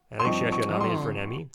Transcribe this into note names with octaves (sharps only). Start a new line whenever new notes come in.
C6
G2 F3 C4 D#4 C#6
C#6
C6